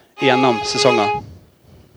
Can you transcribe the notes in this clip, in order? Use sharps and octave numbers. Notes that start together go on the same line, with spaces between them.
G#4
G#4